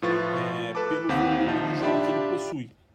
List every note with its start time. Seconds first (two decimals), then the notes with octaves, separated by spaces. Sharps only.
0.02 A2 F3 F4 B4 C#6 A6
0.75 A4 B4 A5 D6
1.09 D#2 C4 F5 F#5 G6 B6
1.46 A#1 F3 D#4 A5
1.81 D4 F4 G4 D5 E5 B5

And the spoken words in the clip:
é, pelo volume de jogo que ele possui,